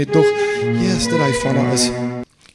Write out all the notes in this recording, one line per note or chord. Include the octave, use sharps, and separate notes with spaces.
G#4
A#2
B4
B2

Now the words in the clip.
het nog yesterday vanna is